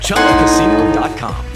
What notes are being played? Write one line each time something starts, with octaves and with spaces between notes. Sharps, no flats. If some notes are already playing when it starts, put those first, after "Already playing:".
A2 D#4 F#5 G#5 C6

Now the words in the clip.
ChumbaCasino.com.